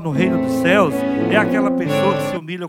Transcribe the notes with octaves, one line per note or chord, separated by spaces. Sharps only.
E2 A2 A3 C4
B3 C#4
A2 F3
C4
G#2 D3 C4 D4 C#5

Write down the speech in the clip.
no reino dos céus é aquela pessoa que se humilha